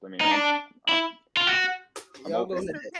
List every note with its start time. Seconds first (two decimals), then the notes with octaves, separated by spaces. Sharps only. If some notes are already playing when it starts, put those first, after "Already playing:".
0.21 D#4
0.31 D4
0.89 E4
1.37 F4
1.47 F#4